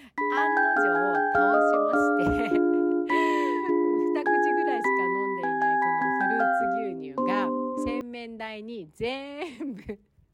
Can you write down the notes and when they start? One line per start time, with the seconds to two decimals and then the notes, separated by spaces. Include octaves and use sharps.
0.18 D4 G#4 B5 B6
0.37 G#5 G#6
0.57 G5 G6
0.76 D4 G#4 F5 F6
0.95 G#5 G#6
1.15 G5 G6
1.35 D4 G#4 F5 F6
1.54 D#5 D#6
1.73 D5 D6
1.93 D4 G#4 F5 F6
2.51 D4 F4 G#4
3.10 D4 F4 G#4 B5 B6
3.68 D4 F4 G#4
4.26 D4 F4 G#4 G#5 G#6
4.84 C4 G4 B5 B6
5.42 C4 G4 G#5 G#6
5.62 G#5 G#6
5.82 B5 B6
6.01 C4 G4 G#5 G#6
6.21 G5 G6
6.40 F5 F6
6.60 C4 G4
7.18 B3 D4 G4 C5 C6
7.76 B3 D4 G4